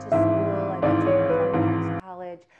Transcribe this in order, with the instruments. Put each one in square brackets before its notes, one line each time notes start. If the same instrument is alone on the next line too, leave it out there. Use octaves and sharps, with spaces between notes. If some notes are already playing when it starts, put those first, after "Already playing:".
Already playing: [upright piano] G#1
[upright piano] G#1 G#2 E3 [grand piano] E5
[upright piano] G#1 G#2 E3 [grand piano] D5
[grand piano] C#5
B4
[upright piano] G#1 G#2 E3